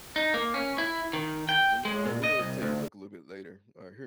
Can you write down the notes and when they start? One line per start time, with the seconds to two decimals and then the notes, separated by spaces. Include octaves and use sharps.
0.16 D#4
0.34 A#3
0.54 C#4
0.78 E4
1.13 D#3
1.49 G5
1.85 G#3
2.06 A#2
2.24 D#5
2.39 C2
2.62 D2